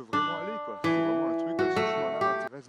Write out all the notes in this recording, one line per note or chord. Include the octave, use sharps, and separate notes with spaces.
D4
E3
F#4
A3
G4